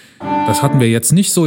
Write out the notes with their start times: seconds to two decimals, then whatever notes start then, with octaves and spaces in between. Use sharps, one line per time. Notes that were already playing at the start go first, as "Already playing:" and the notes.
0.20 A1 G2 D3 G3 D4
0.64 D3 A3 D4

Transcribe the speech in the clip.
das hatten wir jetzt nicht so.